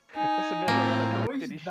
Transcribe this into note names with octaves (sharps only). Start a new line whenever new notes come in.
D#4 G#5
A2 A#3 C4 F4